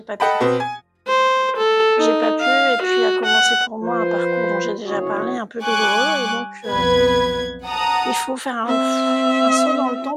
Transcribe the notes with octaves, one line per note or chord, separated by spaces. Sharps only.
A4 D#5 F#5 G5 A5 B5
B2 B3 C4
G#5
C5
A4
D#4
F5
F#4
F#5
F3 F4 B4 C5
F#1 D2 E4 F#4 G#4 C#5
G3 G#5 C#6 D6 F#6
B1 F2 B3 B4 G#6
F#5 A5 A#5 D#6
C4 E5